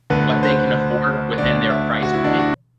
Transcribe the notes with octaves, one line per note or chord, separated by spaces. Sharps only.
D2 D3 B4
C5
D2 D3 D5
E5
F#4
E4
D4
F#4